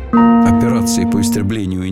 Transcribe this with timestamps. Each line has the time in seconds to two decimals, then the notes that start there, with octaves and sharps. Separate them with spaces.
0.13 A#3 A#5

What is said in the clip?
Операции по истреблению